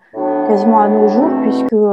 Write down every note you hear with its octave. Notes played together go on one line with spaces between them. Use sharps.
A2 F#3 B3 D4
E2 B2 A3 C4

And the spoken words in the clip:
quasiment à nos jours, puisque